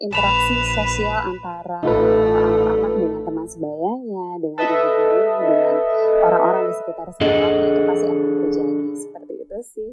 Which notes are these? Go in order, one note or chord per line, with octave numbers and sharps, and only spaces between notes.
A#1 B4 A5 B5 E7 F7
A1 A3 D#4 F4 B4
A4 B4 D#5 E5
D4 G#4 A4 D#5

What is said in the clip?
interaksi sosial antara eh, anak-anak uh, dengan teman sebayanya, dengan ibu gurunya, dengan orang-orang di sekitar sekolahnya itu pasti akan terjadi. Seperti itu sih.